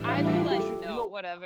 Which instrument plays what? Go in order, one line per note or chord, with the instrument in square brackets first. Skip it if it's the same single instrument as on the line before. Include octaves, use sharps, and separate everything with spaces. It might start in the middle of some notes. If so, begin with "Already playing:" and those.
Already playing: [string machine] A2 E3 G3 D4
[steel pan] F5
E5
F4
E4
G4
A4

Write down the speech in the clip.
Either like you- you no, know, whatever.